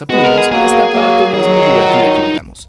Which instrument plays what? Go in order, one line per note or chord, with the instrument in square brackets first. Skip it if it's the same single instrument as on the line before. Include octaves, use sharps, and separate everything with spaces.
[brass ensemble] G#3 B3 [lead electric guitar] F#4
[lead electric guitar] A#4
G#4
[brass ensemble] F#3 A#3 [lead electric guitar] G#4
[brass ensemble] F#3 A#3
[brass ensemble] D#3 F#3 [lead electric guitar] G#4
[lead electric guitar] F#4
F4
D#4